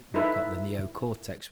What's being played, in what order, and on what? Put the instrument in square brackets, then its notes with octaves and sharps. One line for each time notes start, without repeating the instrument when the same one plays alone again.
[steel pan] D#4 E4 A4 B4 E5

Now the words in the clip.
we've got the neocortex,